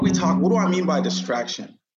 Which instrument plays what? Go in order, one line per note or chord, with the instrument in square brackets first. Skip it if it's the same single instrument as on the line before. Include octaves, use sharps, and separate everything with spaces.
[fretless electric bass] F#3 C4